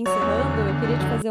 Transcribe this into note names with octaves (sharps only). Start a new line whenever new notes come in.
F#3 C#5
E2
D3
D3
E2
D3
F#3